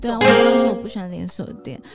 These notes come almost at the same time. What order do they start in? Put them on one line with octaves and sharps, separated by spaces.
G#4 C4 A#3